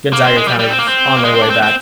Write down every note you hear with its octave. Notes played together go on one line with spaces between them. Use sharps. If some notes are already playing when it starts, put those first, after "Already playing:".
A#3
C4
G#3
G3
G3
C4
A#3
C4
A#3
G#3
C4
D4
C4
C4